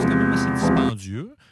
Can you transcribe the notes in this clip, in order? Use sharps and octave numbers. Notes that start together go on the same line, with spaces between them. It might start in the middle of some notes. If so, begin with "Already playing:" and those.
Already playing: E2 C3 F3 G#3
E2 C3 F3 G#3